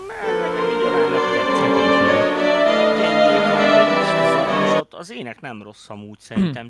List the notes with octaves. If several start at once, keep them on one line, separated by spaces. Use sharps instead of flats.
D3 F3 A#3 A4 B4
A#4 C5
F#3 B3 D4
C5 D5
D3 G3 A#3 C#4
C5 D5
F#3 A#3 D4 C#5 D#5
D5 E5
E3 A3 D4 D#5 F5
D#5 F5
D#3 G#3 B3 D4
D5 E5
E3 G3 C4 D5 E5
D#3 G3 B3 D4 C#5 D#5